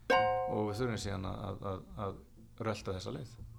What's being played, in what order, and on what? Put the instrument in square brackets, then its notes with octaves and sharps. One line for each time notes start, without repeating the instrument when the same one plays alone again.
[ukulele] C5 F#5 A#5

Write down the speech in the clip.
Mm. og við þurfum síðan að rölda þessa leið.